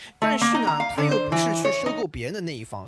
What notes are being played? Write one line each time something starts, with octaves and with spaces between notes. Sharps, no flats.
A3
A#3
D#4
A#5
F5
D3
C5
E3
C#5
D#4